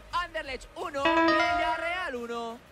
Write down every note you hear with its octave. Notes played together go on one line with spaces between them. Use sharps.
E4
E4
D#5
F5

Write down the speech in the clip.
Anderlecht 1, Villarreal 1.